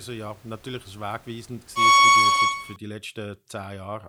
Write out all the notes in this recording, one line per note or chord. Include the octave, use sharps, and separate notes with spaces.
C#6